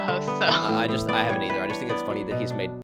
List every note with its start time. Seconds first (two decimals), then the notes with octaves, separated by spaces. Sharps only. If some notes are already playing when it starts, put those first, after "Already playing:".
Already playing: G3 D4 E5
0.08 D3
0.28 B3
0.48 E3
0.68 A2
0.88 A2
1.09 B3 D5
1.29 G3 C#5
1.49 E3 B4
1.70 D4 C#5
1.89 B3 D5
2.10 F#3
2.31 B2
2.51 D4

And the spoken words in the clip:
host, so I I just I haven't either. I just think it's funny that he's made